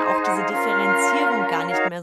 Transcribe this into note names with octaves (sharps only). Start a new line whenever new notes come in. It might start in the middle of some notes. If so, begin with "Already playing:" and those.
Already playing: D#4 G#4 C5
G6
F#5 F#6
F5 F6
C#4 F4 A#4
D#4 F#4 A#4 C#5 F5 F6